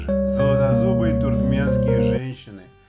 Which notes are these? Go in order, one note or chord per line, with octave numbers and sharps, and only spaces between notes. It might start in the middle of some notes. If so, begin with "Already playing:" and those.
Already playing: C#2
G3 C#5
B2 C#5
A#3
C#2
G3
B2 C5
A#4
A#3